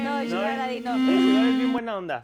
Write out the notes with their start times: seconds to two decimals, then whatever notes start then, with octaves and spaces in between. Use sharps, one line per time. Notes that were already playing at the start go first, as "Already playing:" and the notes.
Already playing: A#3
0.90 C4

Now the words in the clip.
No, Sugar eh, Daddy no. El Sugar es bien buena onda.